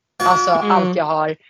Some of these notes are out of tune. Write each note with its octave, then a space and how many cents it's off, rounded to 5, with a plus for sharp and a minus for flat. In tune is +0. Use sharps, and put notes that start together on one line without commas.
F#4 -40 C#5 +45 G5 +5